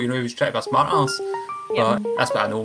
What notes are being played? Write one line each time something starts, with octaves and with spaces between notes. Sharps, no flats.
G#4
D2
G4
F6
G4
A#5
D6
A4
G#3
A#4
B5
C#5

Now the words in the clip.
You know, he was trying to be a smart ass. Yeah. But that's what I know